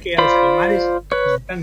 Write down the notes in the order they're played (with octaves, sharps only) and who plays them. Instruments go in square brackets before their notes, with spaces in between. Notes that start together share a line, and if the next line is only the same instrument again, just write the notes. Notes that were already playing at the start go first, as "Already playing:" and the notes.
[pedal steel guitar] F4 C5 D5 B5
B4 C#5